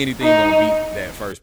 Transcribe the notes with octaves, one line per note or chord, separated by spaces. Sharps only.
D#4